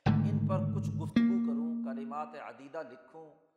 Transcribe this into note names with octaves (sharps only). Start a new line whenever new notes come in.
G#1 G#2 D3 A3
A#3